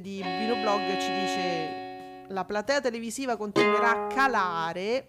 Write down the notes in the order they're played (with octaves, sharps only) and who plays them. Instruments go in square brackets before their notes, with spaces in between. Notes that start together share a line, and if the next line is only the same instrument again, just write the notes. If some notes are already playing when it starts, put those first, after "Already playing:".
[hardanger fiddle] C#4 F#4
[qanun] G#3 G#4 D#5 F5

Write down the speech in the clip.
di Bubino Blog, ci dice la platea televisiva continuerà a calare